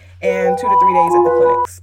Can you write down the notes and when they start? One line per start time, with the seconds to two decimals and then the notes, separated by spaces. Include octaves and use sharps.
0.25 B4
0.45 G5
0.64 B5
0.93 G#5
1.09 F4
1.24 B4
1.44 B5